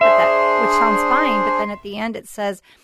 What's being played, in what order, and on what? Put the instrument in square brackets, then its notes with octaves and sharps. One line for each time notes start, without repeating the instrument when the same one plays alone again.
[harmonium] D4 G#4 C5 [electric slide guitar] E5 [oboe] C6